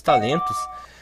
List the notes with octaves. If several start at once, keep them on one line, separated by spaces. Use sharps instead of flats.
F#5
D#5
D6